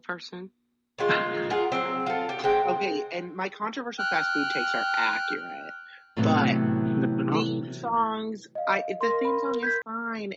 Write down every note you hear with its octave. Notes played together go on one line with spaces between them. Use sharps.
D#3 G#3 F4
F4 G#4 A#4 F#5
F#3 C4
F4 A4
G4
G#3 C4 G5
G5 F6 F#6
A2 C3 E3 F#3 A3 B3
D#5 F5
A#4 C6 A#6
B5
A#4 G6 G#6 B6